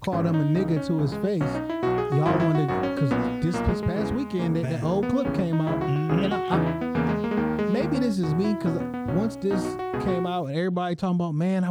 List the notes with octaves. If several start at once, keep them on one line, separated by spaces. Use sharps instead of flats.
G#1 G#2 E3 C#4
D#4
C#2 C#3 E3 D#4
C#4
C#2 C#3 E3
G#3
B1 B2 C#4
D#4
E4
B1 B2 F#4
G#4
F#4
G#1 F#2 D#3 E4
E4
F#4
G#1 F#2 D#3 F#4
C#4
C#4
B1 A#2 B3
B1 A#2 A#3
G#3
G#3
E2 C#3 E3
E2 C#3 E3 A#3
D#2 C#3 E3 A#3
B3
D#2 C#3 E3 C#4
D#4
C#2 C#3 E3 E4
F#4
F#4
C#2 C#3 E3 G#4
F#4
E2 C#3 E3 D#4
E4
B3
E2 C#3 E3 A#3
G#3
A#3
G#3
D#2 D#3 A#3
G#3
D#2 D#3 A#3
C#4
E2 B2 F#4
E4
E2 B2 C#4
B3
B3
B1 B2 C#4
B1 B2 D#4
F#4
F#4
C#2 B2 G#4
F#4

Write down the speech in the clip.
called him a nigga to his face? Y'all wanted because this this past weekend that, that Mm-hmm. old clip came out, and I, I maybe this is me because once this came out and everybody talking about man, I